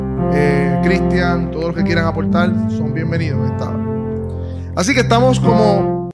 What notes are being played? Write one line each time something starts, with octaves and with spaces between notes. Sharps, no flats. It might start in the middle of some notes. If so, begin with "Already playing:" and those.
Already playing: C2 C3
F3
C2 C3
A1 G2 G3
A3
G1 F2 C3
A3
F1 F2 C3
C2 C3
F3